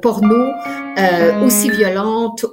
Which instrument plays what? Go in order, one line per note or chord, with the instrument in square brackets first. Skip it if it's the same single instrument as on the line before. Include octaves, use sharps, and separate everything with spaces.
[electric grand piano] F5 D6
C#4 C#7
G#3
[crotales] A6